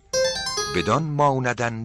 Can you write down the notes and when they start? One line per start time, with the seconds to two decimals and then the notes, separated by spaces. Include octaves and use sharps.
0.14 C5
0.25 A5
0.35 G5
0.46 C6
0.57 G#4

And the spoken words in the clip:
بدان ماندن